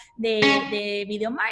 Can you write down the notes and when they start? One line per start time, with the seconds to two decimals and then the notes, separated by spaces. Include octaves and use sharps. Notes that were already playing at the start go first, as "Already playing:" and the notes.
0.43 C#4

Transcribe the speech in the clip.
de, de video